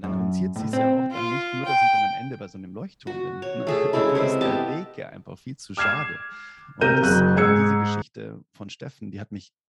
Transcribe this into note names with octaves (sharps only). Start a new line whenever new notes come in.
F#2
A2
C4
F4
G5
F#4
C#5
A3 G#4 A4
C#3 G#3 A3 E4
C3 E4 B4
B3 G4 D#5 A5
D6 F6 G#6 C7 E7
C3 A#4 G6 D#7
F#1 F#2 F#6
G#2 G#4 E6 G#6 C#7